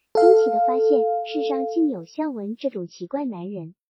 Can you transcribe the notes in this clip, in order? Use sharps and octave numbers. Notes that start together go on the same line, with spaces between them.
A4 F5